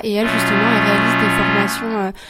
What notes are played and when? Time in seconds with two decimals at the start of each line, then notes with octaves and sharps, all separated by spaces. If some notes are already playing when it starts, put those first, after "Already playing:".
0.21 B2 F#3 A3 C#4 F4